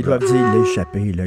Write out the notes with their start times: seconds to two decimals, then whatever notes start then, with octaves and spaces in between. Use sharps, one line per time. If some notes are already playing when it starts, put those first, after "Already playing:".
0.21 G4
0.27 F#4